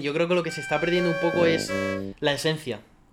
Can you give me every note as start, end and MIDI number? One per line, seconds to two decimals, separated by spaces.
0.49 1.63 79
0.96 1.52 73
1.32 1.61 32
1.68 2.09 43
1.68 1.94 64
1.68 1.97 73